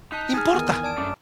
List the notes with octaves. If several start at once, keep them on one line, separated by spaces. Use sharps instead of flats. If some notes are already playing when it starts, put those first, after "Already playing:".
D#4 A5 F#6 B6
D#4 G#4 G#5 D#6 F6
E2 D#3
D5 A5 D7
F#2 A3 D4 D6